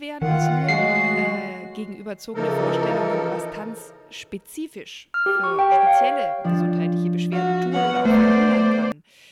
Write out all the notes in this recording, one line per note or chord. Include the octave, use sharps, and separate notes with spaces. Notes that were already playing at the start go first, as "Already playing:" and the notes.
D#3 F4 F#5
F#3 G#3 A3 F#4 F#5 C7
C#3 E3 F3 D#4 A4 A#4
F6
G4
C#6
G5
C#5
F5
F3 D4
F#4 F5
B3 C#5 F#5 F6
A3 C5 D5